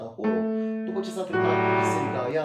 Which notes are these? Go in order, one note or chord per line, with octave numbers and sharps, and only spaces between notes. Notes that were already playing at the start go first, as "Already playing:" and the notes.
A3
A2 F#3 G3 F#4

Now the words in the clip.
acolo. După ce s-a terminat biserica, iar